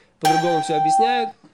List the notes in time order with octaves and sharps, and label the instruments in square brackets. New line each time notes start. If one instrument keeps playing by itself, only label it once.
[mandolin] G5